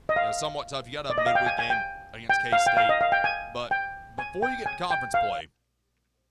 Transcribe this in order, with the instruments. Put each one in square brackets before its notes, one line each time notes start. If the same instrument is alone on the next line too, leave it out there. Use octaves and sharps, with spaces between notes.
[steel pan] D#5
F5
D5
D#5
F5
G5
G#5
G#5
G5
G5
F5
G5
F5
D#5
F5
G5
G#5
G5
G#5
G5
G#5
G5
F5